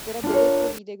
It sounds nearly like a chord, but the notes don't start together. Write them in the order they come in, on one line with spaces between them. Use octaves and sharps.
D4 F4 G#4 C#5 A#4